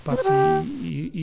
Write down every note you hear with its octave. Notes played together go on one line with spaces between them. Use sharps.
B3
C5
G4